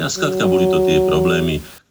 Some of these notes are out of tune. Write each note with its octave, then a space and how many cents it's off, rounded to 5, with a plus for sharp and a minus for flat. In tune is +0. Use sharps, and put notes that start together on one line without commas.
F#3 +15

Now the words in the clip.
A skladka boli to tie problémy,